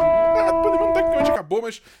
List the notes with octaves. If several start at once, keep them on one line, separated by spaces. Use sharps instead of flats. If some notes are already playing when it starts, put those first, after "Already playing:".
Already playing: E4
D4